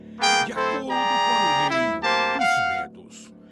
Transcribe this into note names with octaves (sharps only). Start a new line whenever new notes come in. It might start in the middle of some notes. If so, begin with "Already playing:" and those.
A#3 B3 G#4 G5
C4 E4 A4 C5
G#4 D5 G5 A#5
E4
A#3 G4 C5 A5
F5 F#5